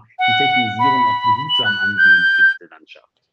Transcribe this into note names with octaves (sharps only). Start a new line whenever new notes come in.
F#5
B5
F#7
F#6
G6